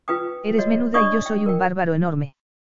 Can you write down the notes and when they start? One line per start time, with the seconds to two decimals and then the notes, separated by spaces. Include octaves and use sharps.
0.08 F4 B4 G5 D#6
0.58 F#4 C#5 D#5
0.94 D4 D5 D#5 C#6 D#6
1.26 G5
1.46 A#4 G5